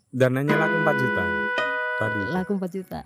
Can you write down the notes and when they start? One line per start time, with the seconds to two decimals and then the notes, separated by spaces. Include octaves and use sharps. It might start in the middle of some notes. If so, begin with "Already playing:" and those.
0.49 G#3 E4 F4 B4
1.58 D#5